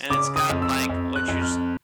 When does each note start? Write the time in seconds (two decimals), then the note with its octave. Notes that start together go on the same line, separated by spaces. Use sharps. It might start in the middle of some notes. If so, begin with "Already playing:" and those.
0.10 C#3 D6
0.36 D#6
0.50 F2
0.62 E6
0.90 F2
1.16 F#6
1.28 F2
1.42 F6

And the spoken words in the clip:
And it's got like, can- which is